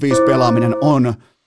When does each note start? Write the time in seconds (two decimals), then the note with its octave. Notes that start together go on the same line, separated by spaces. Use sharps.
0.11 E4 C5 D6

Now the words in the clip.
pelaaminen on